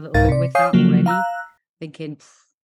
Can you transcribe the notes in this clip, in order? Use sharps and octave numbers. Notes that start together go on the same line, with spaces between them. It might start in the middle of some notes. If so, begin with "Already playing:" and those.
C2 G#2 D#4 A#4 F5 A6
C3 D5
C#5 F5 G#5 D#6 G6 C7
C#3 F3 F#3 A#3
F5 A#5 E6 F#6